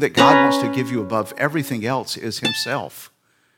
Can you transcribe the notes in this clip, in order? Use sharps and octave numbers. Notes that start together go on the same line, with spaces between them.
C#4 B4 A#5
A5